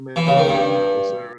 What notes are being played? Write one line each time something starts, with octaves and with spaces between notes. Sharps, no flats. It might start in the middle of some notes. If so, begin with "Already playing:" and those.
E3
C#3
D#3
G2